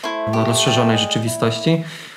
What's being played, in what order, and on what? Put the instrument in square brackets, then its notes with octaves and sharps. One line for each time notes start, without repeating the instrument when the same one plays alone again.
[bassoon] A3 [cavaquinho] E4 C5
[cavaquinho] G4
D5 G5
[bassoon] G#3
E4